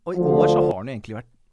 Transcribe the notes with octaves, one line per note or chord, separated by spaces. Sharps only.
D2 D3 F3